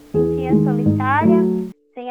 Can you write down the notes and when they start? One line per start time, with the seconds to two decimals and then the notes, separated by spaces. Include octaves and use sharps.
0.14 E2 G#4
0.49 D#3 G#3
0.86 G#2
1.21 F#3 A3